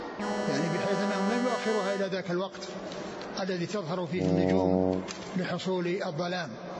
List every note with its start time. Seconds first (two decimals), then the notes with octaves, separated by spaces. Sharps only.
0.19 G3 G#3 B3
4.17 F#2